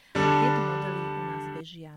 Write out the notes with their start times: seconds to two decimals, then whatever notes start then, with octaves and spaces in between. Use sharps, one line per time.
0.15 D3 G3 D4 A4